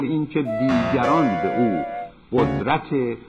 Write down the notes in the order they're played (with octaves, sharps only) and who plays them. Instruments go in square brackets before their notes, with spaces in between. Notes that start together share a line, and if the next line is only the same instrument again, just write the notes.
[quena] E5
[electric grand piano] C2 F2
[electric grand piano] B4 C#5 D5 [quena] F5
[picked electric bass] D2 C#3 [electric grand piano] F#4 C#5